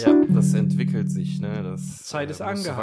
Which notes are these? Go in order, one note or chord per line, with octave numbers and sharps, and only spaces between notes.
D4 E4 F#4
D3 F#3